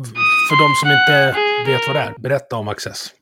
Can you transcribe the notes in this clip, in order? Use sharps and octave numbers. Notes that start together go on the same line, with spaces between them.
D#6
C6
F#5
G#4
A#4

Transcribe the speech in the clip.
för de som inte vet vad det är, berätta om Access.